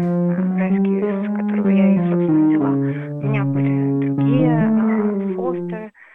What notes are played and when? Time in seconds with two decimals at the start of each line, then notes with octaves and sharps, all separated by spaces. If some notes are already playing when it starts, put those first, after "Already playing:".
Already playing: F3
0.38 F#3
0.70 G3
1.02 G#3
1.11 G3
1.22 G#3
1.64 G3
1.97 F3
2.28 D#3
2.60 C#3
2.91 D3
3.23 C#3
3.55 C#3
4.18 C#3
4.39 D#3
4.61 A3
4.82 A3
4.98 G#3
5.14 G3
5.30 F#3
5.45 F3